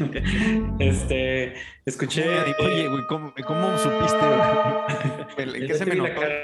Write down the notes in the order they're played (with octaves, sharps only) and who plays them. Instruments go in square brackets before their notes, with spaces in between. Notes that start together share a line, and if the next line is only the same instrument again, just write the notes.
[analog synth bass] F#1
A3
F#1
F#2
C2
[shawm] D#5
[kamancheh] A3 D#5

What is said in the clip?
este, escuché. Oye, güey, ¿cómo, ¿cómo, supiste? ¿Qué se me notó?